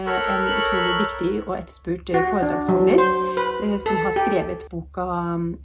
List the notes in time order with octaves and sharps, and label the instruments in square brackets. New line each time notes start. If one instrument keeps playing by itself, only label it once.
[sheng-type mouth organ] A4 A#4 C#5 B5 C#6 F#6
[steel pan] F#4
D4
F#3
C5
B4
A4
G4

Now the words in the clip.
en utrolig dyktig og etterspurt foredragsholder. Som har skrevet boka um,